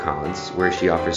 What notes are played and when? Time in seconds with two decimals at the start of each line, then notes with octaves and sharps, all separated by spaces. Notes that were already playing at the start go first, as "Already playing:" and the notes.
Already playing: G4
0.24 D3 F#3 A#3 D4
0.59 G4
0.77 C5
0.95 A2 G3 C4 D#4